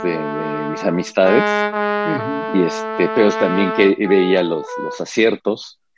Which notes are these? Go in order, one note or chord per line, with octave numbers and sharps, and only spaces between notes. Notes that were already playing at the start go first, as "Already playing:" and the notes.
Already playing: A3
G#3
G#3
A3
G#4
A4
B4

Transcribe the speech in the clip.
de, mis amistades. y este, pero también que veía los, los aciertos